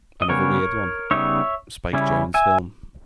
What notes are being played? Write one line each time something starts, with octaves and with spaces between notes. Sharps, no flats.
D#5
C#3 G3 B3 A#4 C#5
C#3 G3 B3 D#4 C#5 E5
C#3 G3 C#4 E4
E5 G#5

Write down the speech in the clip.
another weird one, Spike Jonze film,